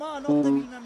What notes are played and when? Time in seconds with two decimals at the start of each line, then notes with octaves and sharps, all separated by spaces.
0.28 D3
0.44 C#3